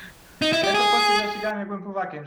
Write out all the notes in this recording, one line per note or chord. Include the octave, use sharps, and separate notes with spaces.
D#4
E4
G4
G#4